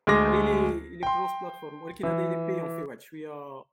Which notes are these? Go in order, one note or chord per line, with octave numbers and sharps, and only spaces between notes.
D2 G#3 G#4 D6 A#6
G5 C6
E3